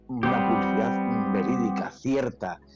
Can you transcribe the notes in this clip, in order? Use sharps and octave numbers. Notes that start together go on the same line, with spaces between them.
G3 B3 C4 G4